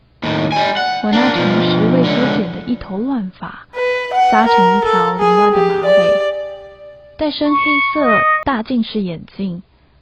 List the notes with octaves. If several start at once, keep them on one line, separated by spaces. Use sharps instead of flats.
D#2 A2
G3 G#5
F#5
A#3 D4
B2 F3
C#2 D3
B4
F#5
A#4
A4
G#4
G4
D5
C#6
D#5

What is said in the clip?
我那长时未修剪的一头乱发，扎成一条凌乱的马尾。戴深黑色大近视眼镜，